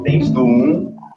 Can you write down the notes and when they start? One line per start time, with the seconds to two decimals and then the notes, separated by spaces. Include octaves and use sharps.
0.08 D3
0.14 D#3
0.20 D4
0.27 A3